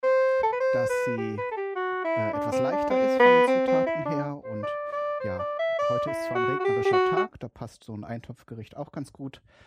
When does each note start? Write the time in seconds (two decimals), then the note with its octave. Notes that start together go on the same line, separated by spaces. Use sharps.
0.03 C5
0.43 A4
0.52 B4
0.60 C5
0.89 B4
1.18 G4
1.37 B4
1.51 A4
1.57 G4
1.76 F#4
2.04 E4
2.33 D4
2.52 C4
2.72 D4
2.90 C4
3.19 B3
3.47 C4
3.67 C4
3.86 E4
4.05 D4
4.44 C5
4.63 D5
4.92 D5
5.20 C5
5.39 D5
5.59 E5
5.79 D5
6.07 E4
6.35 F#4
6.60 F#4
6.65 G4
6.85 G4
6.93 F#4
7.16 F#4